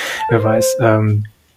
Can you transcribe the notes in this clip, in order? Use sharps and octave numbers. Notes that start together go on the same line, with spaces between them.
A5
A#4
C5